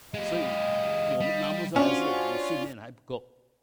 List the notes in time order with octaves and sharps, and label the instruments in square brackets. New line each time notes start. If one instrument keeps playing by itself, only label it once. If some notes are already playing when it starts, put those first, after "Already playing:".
[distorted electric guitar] G#3 G4 [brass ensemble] D#5 F5
[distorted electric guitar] G3
[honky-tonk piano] C#4 D4 [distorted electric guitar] F4 [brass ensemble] F#4 C5